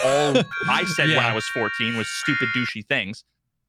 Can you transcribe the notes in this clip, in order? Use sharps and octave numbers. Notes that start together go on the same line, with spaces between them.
C#6
G#6
F6 G6 G#6 D7
F6 G6 A6 A#6 F7
C#7 F#7
F6 F#6 A6 A#6 C7 D#7